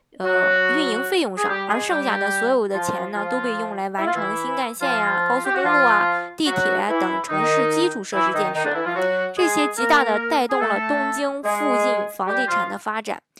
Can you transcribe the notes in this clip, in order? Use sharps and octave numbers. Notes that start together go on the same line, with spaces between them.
F#3 F#4
G#4
G3 G4
G#3 G#4
G3 G4
F3 F4
F3 F4
E4
F4
E3 E4
F3 F4
G4
F#4
F3 F4
F#3 F#4
E3 E4
D#3 D#4
E3 E4
D#3 D#4
D#3 D#4
D3 D4
E3 E4
F3 F4
F#3 F#4
G#3 G#4
A#3 A#4
G#4
A3 A4
G#3 G#4
G3 G4
F3 F4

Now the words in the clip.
呃运营费用上，而剩下的所有的钱呢，都被用来完成新干线呀、高速公路啊、地铁等城市基础设施建设，这些极大的带动了东京附近房地产的发展。